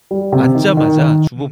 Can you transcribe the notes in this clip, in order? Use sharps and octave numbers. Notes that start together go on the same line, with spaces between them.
G3
C3
D#3
D#3
D#3